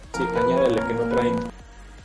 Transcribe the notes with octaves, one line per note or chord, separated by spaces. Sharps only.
F3 A#4
F3
B4
F3
C#5
A#2
A#2 A#4
A#2
A#2 B4
F3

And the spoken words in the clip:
Sí, añádele que no traen